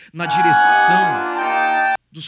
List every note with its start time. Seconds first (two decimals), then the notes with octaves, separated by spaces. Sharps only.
0.22 A#3 C#4 E4 F#5 G#5
0.59 B3 D#4 G4
0.97 A#3 D4 F4
1.35 A#3 D#4 G4 G5 A5